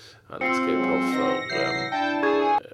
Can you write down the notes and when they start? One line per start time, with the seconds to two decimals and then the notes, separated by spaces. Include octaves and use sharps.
0.41 C4 F4 E6 C7 C#7
0.75 F#3 G#3
1.11 E3 D#4 F#4 A#6
1.50 E3 F#3 E4 G6 C7
1.92 D4 E4 G5 A5
2.23 G#4 C#6 G#6